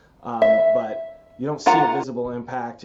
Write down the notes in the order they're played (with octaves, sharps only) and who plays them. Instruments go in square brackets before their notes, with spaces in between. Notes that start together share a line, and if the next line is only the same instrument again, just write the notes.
[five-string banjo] E5
D4 F4 F#5 A#5